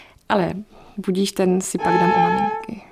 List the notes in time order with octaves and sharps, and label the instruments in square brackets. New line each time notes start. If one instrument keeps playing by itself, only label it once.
[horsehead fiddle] A4 G#5